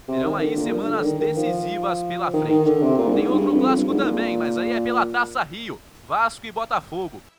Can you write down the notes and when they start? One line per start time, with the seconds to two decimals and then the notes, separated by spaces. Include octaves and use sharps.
0.08 C3
0.24 D#3
0.41 D3
0.57 A#2
0.73 G2
0.88 D3
1.04 D#3
1.20 D#3
1.37 F3
2.34 D#3
2.50 D#3
2.66 D3
2.82 C3
2.98 A#2
3.08 G2
3.14 G#2
3.30 G2
3.54 F2
3.78 G2
3.91 G#2
4.03 A#2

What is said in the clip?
Terão aí semanas decisivas pela frente. Tem outro clássico também, mas aí é pela Taça Rio. Vasco e Botafogo.